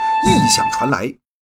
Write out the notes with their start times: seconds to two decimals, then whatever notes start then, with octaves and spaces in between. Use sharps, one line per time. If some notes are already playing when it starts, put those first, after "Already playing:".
Already playing: A5
0.25 A#2 F#3 A3 C4